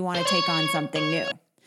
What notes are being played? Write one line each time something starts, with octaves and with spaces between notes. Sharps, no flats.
C5
C#5
C#5